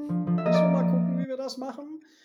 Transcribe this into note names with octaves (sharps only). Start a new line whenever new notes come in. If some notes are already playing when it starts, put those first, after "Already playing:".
Already playing: D4
F3
F3
E5
A#3 D#5
D5